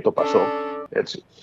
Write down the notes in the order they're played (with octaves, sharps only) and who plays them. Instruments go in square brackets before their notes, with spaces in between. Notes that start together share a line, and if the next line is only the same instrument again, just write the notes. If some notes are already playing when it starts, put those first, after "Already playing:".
[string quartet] C#4 D4 [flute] A4 [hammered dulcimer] D5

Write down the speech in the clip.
το ΠΑΣΟΚ. Έτσι.